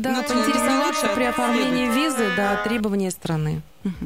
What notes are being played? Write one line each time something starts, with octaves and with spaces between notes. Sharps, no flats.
D4
D#4
D4
D#4
D4
D#4
D4
D#4
D4
D#4
D4
D#4
D4
C4
B3
G#3